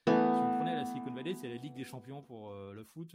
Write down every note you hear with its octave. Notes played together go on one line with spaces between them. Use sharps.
E3 A3 B3